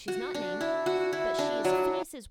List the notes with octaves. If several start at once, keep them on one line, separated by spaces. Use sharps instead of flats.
F#4
D4
E4
F#4
E4
D4
F#3